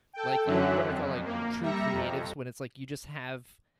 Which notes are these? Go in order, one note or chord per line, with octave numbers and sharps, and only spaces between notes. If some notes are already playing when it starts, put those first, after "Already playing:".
A4 G5
F#2 D3 F#3 C#4 E5 F#6
F2
A#3
G3 E5 A#5 A#6 C#7
F2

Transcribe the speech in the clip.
like you're what I call like true creatives when it's like you just have